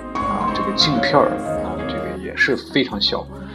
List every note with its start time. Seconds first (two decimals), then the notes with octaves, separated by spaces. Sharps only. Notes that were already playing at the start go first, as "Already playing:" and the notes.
Already playing: G#3 C4 D#4
0.15 G#3 C#6
0.41 C6
0.48 C4 D#4 C#6
0.80 D#3 F5
0.97 C#5
1.13 A#3 D#4 G#4 C5
1.30 F5
1.45 D#3 D#5
1.78 A#3 D#4 G#4 C#5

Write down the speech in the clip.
啊，这个镜片儿啊，这个也是非常小。